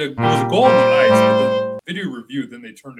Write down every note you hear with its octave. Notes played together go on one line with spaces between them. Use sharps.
A#2 G3
A#2 G3 C5
A2 G3